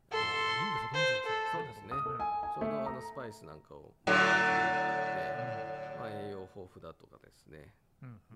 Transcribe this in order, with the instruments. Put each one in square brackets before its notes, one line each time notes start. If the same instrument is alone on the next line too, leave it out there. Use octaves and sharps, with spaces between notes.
[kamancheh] A4 C6
C5
A4
[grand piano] D#6
A4
G#5
G#5
A3
A#5
[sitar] A2 D3 F#3